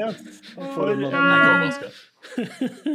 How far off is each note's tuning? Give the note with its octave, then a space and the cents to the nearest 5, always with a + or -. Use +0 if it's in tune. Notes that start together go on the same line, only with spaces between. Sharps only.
C#4 -20
C#4 +20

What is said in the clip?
er. For en mann. Jeg er ikke overraska.